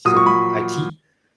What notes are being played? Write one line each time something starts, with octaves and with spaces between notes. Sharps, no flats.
A#2 F#3 D#6
C#6
B5